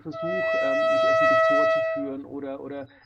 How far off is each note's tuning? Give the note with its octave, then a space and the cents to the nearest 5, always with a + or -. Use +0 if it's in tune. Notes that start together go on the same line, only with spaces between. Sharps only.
E5 -25